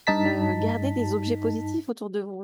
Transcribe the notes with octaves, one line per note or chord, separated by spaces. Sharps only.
G2 D#4 A5 B6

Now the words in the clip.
euh, garder des objets positifs autour de vous.